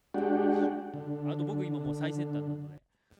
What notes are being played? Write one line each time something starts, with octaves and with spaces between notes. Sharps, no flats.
G#3 D4 F#4 G4
D3